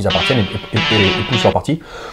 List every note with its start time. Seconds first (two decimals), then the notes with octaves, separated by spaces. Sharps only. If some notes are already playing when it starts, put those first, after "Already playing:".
0.11 F#3
0.20 G3
0.77 E3
0.84 D3
0.91 E3
1.04 F#3
1.33 F#3